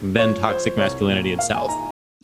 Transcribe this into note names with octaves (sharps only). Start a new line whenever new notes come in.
F3 C#5
F3 C5
C2 C#5
A#2
A#3 F5
G#5
D#4 A#5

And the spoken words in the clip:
than toxic masculinity itself